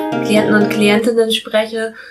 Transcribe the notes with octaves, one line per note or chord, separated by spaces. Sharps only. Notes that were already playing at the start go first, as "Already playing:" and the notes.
Already playing: D#4 G#4
C3 A#3
D#4 G#4
A#3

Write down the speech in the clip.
Klienten und Klientinnen spreche,